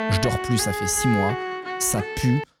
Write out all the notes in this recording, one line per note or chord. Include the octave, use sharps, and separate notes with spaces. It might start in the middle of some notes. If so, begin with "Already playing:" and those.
Already playing: A3
F#4
G#4
G#4
F#4
F#4
A4